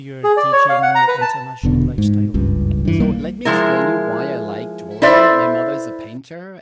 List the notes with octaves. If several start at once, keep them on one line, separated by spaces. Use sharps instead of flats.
G#4
D5
C#5
F5
F#5
A#5
B4
A5
E1 B2 D3
G#2
F#1 C#2 G2
G2 E3
B1 G3 A#3
F3 G#3 E4 A#4
E4 A4 B4 C5 D5 E5